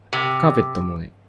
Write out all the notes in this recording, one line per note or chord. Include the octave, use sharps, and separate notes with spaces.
C3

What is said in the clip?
カーペットもね、